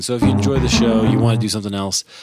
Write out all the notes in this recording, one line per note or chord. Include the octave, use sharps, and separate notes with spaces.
G2 G#3 D4
C2 E3
A#1 A3 A#3
B2 C4 D4
A#2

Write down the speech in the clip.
So if you enjoy the show, you want to do something else,